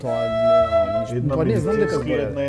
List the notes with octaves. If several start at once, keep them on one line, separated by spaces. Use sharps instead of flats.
E5
A4